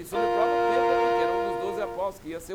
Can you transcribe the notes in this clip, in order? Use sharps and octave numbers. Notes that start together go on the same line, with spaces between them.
F4 A#4